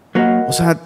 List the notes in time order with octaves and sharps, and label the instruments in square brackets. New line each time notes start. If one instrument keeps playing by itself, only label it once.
[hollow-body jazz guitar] F#3 A#3 [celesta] F#4 A#4 D#5 F#5